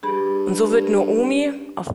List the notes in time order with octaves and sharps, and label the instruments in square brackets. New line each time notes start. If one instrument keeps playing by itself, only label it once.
[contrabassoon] G2 [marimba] G4 G#4 B5